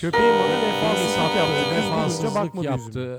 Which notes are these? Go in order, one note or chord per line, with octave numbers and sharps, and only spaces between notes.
G2 B3 A#4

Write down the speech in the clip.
Köpeğim bana Be- vefasızlık yaptı. Kız bulunca vefasızlık bakmadı yaptı. yüzüme.